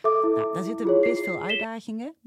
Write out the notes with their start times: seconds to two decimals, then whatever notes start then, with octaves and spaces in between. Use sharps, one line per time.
0.04 A4 E5 D6
0.24 E4
0.85 F4 G#4 C#5
1.03 C7
1.49 B6 E7 G7